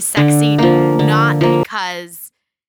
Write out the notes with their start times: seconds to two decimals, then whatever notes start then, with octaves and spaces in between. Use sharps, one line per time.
0.17 D3
0.58 F3 A#3
0.99 D3
1.41 F3 A#3